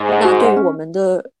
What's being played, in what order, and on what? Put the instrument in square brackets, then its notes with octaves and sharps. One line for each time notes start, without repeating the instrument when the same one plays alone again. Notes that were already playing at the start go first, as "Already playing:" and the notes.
Already playing: [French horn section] G#2
[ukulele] C5 F#5
F#4
C5 F#5
C#4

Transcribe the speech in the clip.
那对于我们的。